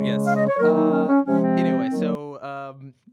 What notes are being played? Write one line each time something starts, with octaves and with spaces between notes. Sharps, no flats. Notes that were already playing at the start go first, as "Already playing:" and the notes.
Already playing: C#3 G#3
F5
D#5
C#5
D#3 F#3 A#3 A#4
D#4
C#4
C#4
C3 F3 G#3 C#4
C4
D#3 F#3 A#3